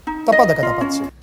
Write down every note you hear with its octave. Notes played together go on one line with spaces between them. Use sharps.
D#4
D#5
F4
C#4